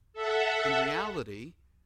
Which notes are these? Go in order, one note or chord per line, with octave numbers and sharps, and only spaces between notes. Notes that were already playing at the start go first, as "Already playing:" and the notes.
A4 E5 F#5